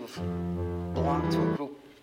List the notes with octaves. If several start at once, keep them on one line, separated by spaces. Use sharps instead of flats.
F2 F3
F2
E2 F3
E3
F3
E3 G3
F3 A3